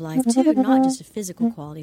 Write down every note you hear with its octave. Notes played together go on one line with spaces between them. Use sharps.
C4
A#3
C4
D#4
C4
C4
A#3